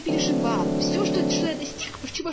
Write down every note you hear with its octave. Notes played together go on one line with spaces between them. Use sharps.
D3 E3 F#3 A3 C4 D4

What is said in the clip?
переживал, все, что, что я достиг, во